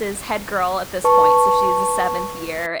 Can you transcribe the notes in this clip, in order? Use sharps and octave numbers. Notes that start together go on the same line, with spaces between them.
B4 A5 C#6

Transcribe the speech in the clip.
is head girl at this point, so she's a seventh year,